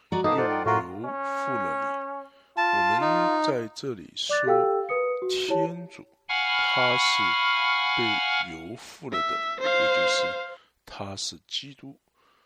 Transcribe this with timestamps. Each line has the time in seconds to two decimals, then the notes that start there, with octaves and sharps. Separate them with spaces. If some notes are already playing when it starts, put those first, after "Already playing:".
0.12 F#4 D5 D#5 A#5
0.24 A#3 B3 D#4 A4 D#6
0.38 F4 C5 D5 D#5 F#5
0.49 G5
0.66 A2 F4 F#4 A#4 F5 F#5
1.05 C#4
2.57 F4 A5
3.01 D#4
4.29 D5 D6 F#6 A6
4.46 G4 A4 F5 G5 E6
4.89 A#4 B4 D#6 C#7
5.22 F#4
5.48 E4 G4 C#5 A5
6.29 F5 F#5 G#5 B5 C#6 F6
9.12 E5
9.60 C5 F5